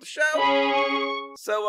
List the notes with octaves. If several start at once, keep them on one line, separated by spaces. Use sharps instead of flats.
C#4 G#4 B5
C#6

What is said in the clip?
the show. So,